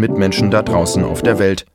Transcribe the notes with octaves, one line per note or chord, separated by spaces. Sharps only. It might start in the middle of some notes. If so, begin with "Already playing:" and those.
C3 G3 D4 G4
B2 G3 D4
B2 A3 C4 E4
B2 A3 D4 G4
E3 B3 D4 F4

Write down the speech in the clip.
Mitmenschen da draußen auf der Welt.